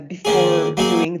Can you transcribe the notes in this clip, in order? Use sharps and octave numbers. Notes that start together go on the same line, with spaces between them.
D#3 A#3 C#4 G#4
F#3 A#3 D#4 G#4